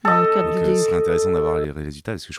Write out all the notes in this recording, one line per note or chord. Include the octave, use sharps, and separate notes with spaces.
A4 D#5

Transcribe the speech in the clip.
Dans le cadre Donc du euh, ce serait intéressant d'avoir les résultats, parce que je